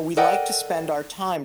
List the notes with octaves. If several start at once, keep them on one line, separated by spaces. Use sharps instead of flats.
A4 A#4 D5 D#5 F#5 G5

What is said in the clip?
we like to spend our time